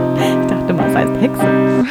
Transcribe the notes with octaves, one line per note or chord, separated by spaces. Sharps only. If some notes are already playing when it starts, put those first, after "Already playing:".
Already playing: C3 F3 D#4
C3 F3 D#4 G4
C3 G3 D#4 G4
C3 G3 D#4 G4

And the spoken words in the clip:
Ich dachte mal, es heißt Hexe.